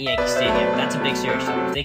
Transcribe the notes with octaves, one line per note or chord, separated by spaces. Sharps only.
E5
B2 B4 D5
C5 E5
F#3 A3
B4 D5
B2
F#3 A3
C3 A4 C5
F#4 A4
F#3 A3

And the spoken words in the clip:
Yankee Stadium. That's a big series for them. If they